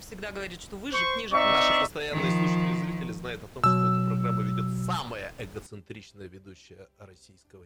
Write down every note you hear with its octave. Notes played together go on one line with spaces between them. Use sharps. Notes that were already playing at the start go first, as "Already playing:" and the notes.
C5 C#6
C4 D#4 D5 E5 C#6
D#3 F3
B2 F#3 E6